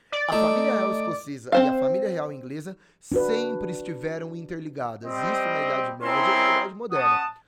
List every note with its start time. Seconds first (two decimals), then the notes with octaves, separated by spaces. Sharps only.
0.12 D5
0.32 A3 D#4
1.52 C4 C5 F5
3.12 D4 F#4 B4
5.04 G3 C4 D#5
6.02 C4 C#4 D#4 E4 A#4 C6
6.92 C#4 F#5 A5 D#6